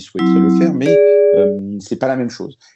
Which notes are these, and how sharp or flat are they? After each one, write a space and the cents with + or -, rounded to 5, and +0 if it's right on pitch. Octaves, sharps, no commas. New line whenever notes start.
F#3 +0 C4 +0 E4 +0
G#4 -15 D5 -15